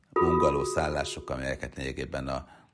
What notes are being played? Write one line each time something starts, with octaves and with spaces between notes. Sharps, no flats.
F4 F#4 G#4 A4 B5 D#6